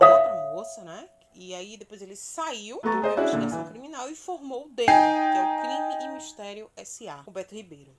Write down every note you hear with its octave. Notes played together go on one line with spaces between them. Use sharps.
C#5 E5 F5 D#6
A3 B3 A4 A#5 C#6 A6
G#4 C5 D#5
C#4 D4 E4 F#4 G#4 D5
A#2 D3
E3
D#4 G5 G#5 C7